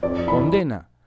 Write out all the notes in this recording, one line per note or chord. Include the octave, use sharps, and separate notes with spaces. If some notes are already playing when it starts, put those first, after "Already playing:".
F2 D5
E3 B5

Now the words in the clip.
Condena.